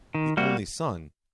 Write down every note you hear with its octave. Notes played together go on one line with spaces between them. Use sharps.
D#3
G3 A#3 F#4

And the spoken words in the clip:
the only son